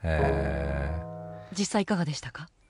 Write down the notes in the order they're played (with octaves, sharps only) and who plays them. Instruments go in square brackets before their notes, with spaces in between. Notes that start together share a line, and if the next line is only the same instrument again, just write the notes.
[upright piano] G#2 E3 [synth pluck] C#3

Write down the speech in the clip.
え実際いかがでしたか？